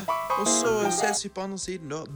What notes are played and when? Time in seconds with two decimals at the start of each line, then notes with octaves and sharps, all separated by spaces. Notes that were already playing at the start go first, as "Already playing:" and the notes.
0.08 E5 B5 C#6 D6
0.30 C5 G#5 B5 C#6 D#6
0.46 A#3 E4 G#4 C5
0.64 B2 F6
0.82 F3 D#4 D#5 G5
0.98 G4 G#4 D#5 F5 F#5 G#5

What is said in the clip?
Og så ses vi på andre siden, da.